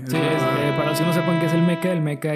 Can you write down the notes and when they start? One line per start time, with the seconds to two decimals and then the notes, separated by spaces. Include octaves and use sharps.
0.14 C#2 E4 F#4 G4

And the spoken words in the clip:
Es Sí, es, eh, para los que no sepan qué es el mecha, el mecha